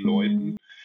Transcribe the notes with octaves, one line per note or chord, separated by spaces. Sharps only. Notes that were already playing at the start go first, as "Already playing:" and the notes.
G#3